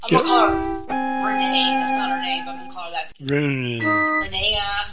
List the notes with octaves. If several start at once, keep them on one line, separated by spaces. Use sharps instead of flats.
E4 G4
C4 G#5
D#4 B6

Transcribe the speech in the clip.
I'm Yeah. gonna call her Renee. That's not her name, but I'm gonna call her that. Renee. Renea,